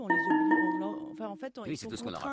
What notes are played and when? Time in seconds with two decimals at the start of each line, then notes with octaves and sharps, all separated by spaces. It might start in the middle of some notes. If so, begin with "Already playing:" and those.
0.10 E4
0.30 D#4
0.51 E4